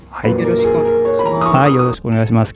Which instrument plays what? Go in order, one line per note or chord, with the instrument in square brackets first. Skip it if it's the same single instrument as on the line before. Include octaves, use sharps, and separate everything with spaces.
[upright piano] A#1 A#2 F#3 B4
A#4
A#4
G#4
A#4
C#5
B5
A#5
D#6
C#6
D#6
D#6